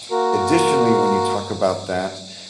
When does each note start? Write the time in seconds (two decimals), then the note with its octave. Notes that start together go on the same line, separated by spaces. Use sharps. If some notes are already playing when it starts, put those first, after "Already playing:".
0.11 A#3 F#4 A#4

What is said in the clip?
Additionally, when you talk about that,